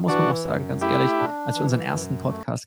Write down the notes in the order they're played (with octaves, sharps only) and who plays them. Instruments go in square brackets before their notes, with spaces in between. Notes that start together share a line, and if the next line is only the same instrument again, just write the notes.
[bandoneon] E3 [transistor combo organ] D4 F#4
[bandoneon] F#2
[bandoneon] A3 [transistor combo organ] E4 G4
[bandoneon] D4
E3
F#2
A3